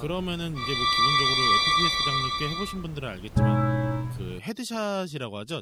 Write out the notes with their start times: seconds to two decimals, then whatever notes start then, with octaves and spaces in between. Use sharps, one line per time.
0.60 C#6 D6 B6
3.36 G#2 B2 G#3 C#4 D#4 E4